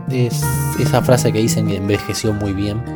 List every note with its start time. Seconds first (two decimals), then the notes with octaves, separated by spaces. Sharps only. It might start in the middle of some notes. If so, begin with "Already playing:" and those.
0.08 C3
0.32 D3
0.46 C3
0.54 C#3
0.78 D3
1.01 D#3
1.47 E3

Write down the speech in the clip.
Es esa frase que dicen que envejeció muy bien.